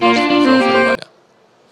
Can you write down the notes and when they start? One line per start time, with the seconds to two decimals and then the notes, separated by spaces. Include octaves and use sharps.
0.01 A#3 F4
0.16 D4 F4
0.30 D4 F4
0.45 C4 C5
0.60 A#3 G4
0.74 C5